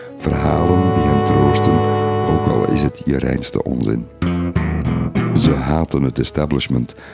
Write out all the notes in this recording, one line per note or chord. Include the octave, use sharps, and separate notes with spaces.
G#2 D3 F#4
F2 F3
D#2 A2 F#3
B1 E2 G#3
A#2 E3 G3
D2 C3 G3 C4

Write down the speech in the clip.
verhalen die hen troosten, ook al is het je reinste onzin. Ze haten het establishment,